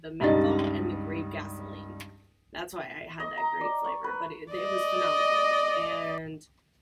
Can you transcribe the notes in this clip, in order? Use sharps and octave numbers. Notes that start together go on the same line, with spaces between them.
C#2 G2 G3 D#4 D#5 A6
D#5
A#5
D5
C#6
B4
D5 D#5